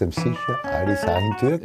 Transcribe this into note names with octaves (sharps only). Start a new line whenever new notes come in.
E3
D5
C#4
C#4
A3
A#5
F#4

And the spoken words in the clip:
ihn sicher, Ali Sahin Türk.